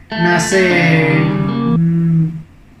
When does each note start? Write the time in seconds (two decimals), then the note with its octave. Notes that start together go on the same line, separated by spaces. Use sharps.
0.12 A3
0.31 A3
0.52 A3
0.70 C#3 D4 F4
0.90 C#3
1.10 G3
1.30 C#3
1.49 A#3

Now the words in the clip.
nace mm,